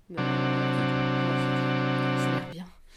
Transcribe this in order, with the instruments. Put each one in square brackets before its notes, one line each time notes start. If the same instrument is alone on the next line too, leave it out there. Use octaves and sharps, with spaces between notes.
[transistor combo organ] C3 F#3 D4